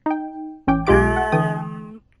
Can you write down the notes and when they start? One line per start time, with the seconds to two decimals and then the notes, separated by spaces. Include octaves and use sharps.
0.06 D#4 G5
0.67 A1 C#4 G5 D6
0.87 B1 G#3 F4 G4 D6 D7
1.16 F#5
1.32 D3 E3 G5 D#6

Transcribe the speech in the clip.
Em,